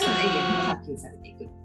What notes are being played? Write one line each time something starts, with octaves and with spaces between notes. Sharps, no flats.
F3 F#4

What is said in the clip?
エリアにも発揮されていくっ